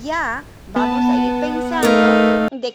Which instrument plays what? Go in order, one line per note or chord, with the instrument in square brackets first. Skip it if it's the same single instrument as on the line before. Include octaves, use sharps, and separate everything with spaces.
[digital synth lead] B3 [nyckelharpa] A5
[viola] A3 [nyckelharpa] D#4 F5 [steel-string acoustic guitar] A#4 B4